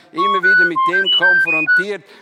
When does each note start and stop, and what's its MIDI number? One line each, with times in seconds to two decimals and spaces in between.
0.18 0.38 85
0.43 0.65 90
0.76 0.89 84
0.93 1.05 91
1.06 1.18 102
1.22 1.45 91
1.47 1.65 99
1.67 1.79 90